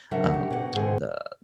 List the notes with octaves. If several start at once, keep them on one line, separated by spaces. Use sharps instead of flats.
C#3 F#3 D4 A#4 E5 F#5
G4
B2 D5 F#5
G#2 B2 D3 D#3 C4 G#4